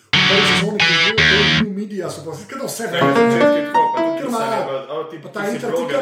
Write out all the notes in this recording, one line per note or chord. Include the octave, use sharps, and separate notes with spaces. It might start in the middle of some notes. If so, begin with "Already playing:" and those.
D3 F#3
B4 G#5
D#2
C#3
A#3
D4
A#5
E4